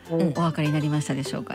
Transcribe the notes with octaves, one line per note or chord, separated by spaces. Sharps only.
E3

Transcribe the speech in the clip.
うんお分かりになりましたでしょうか？